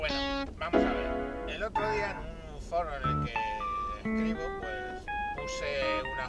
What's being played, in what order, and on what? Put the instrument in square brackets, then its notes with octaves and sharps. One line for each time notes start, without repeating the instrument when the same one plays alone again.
[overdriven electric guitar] C#4
[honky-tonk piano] G#3 B3 C#4 E4 F4 G#4
F#1 A5
[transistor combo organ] D2 [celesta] E6
[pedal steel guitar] A5
D6
A3
G4
F#4
G#5
C5
D#4
A#5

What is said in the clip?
bueno, vamos a ver. El otro día en un foro en el que escribo, pues puse una